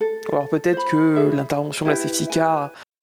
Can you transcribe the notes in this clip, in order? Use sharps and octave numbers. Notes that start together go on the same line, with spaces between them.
A4
C5 B5
G#4 E5
E4 G4 B4 E5
B4 G#5